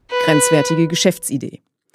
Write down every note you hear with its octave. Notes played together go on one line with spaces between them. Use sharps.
B4